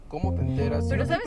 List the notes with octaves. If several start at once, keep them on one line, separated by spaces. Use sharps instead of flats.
F2 C4
C3
C4
F2 A#3
F2
C3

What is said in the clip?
¿Cómo te enteras? Si Pero no te ¿sabes